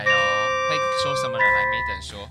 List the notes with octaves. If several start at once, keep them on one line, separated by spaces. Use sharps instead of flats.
C5 D6 A#6 F7
B5 A6 B6